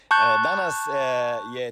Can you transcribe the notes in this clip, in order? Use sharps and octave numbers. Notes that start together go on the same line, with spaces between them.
A5 C#6 F#6 G6